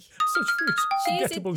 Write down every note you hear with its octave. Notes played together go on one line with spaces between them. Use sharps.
D#6
F6
F6
G#6
F6
D#6
G5
F5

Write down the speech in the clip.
Such, such she's in, name.